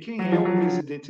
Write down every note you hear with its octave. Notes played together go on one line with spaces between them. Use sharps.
F#3
F3
F#3